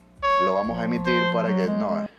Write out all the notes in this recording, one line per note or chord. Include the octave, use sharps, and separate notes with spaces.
C#5
F3
C5
F#3
G#3
G#3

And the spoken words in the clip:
lo vamos a emitir para que, no,